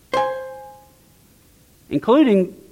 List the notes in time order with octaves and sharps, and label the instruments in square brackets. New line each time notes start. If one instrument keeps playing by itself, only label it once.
[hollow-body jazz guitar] C5 G#5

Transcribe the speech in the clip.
including